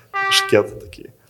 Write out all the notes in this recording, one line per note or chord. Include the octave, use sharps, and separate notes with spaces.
G4